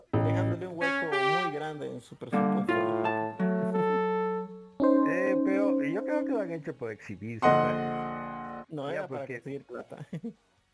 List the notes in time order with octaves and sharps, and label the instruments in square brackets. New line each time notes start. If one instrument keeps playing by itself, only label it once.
[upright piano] A1
[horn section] C#4
G4
[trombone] D3 [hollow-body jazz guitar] G3 A#3
[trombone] A2 [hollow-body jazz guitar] F4
[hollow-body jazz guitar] A5
[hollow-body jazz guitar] F#3 [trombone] A3
[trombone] A4
[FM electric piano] C#4 D#4 C5
[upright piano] A#1 D3 D#5 F#5 C6